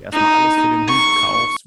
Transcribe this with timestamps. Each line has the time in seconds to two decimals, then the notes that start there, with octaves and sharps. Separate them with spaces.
0.13 D#4
0.88 C#6